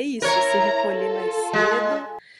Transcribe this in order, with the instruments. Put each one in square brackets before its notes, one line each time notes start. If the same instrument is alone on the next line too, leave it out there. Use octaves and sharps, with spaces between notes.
[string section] E4 A#5 [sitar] A#4 C#5
[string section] F4 A4
[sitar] G#3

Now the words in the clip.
isso, se recolher mais cedo,